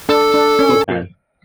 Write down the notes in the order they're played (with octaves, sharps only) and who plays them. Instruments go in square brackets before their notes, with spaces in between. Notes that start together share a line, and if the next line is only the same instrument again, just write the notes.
[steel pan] D4 [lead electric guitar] A4
[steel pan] D4
C#4